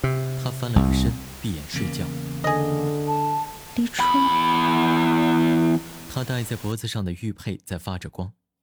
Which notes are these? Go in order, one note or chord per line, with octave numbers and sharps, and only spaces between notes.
C3
C2
E2 C#3 A#3
D3 G#4 D#5
A5
E2 B5